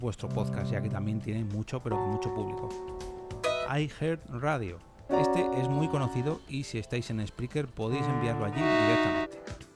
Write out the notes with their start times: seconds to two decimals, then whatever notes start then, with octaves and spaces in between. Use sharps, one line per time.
0.22 C3 G3
1.91 F#3 F#4 A5
3.44 B4 D#5 E5
5.09 C#4 F#4 D5 A#5
7.89 D3
8.57 D#4 F#4 E5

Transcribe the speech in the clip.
vuestro podcast ya que también tiene mucho pero que mucho público. iHeart Radio, este es muy conocido y si estáis en Spreaker podéis enviarlo allí directamente.